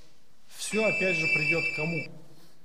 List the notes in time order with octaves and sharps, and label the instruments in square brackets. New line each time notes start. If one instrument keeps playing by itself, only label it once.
[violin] D7 E7